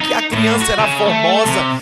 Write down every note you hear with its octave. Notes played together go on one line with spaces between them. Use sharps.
D#4
A2
F#4
C#3
A3
C3